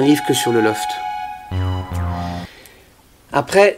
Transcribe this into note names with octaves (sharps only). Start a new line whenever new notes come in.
F#5 G#5
F#2 B5
F2 A#2 F3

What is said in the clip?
livre que sur le loft. Après,